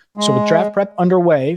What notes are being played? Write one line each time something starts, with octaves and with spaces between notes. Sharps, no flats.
G#3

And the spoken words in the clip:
So, with draft prep underway